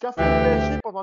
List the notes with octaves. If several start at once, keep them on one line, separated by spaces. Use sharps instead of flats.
D2 E3 G4